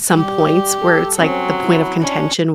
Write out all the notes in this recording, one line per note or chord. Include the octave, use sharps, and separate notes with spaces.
G3 G4
A4
F#3 C4 C#4
E4
C#4 D4